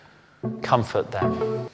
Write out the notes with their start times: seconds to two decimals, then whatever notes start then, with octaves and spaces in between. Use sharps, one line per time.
0.43 B2 A3
1.22 B2 A3 F#4
1.41 A4